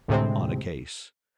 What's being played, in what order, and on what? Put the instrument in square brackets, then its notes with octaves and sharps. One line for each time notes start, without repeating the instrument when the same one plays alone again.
[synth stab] D2 A2 C3 G#3 C4